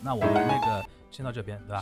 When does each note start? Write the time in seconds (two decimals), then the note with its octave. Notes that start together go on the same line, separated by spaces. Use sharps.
0.21 A2 G#3 D#4 E5
0.36 F#5
0.49 G#5
0.62 A5